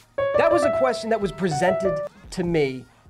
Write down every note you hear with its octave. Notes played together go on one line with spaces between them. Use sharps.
C#5
D5
D5
E5
E5
F#5
E5
D5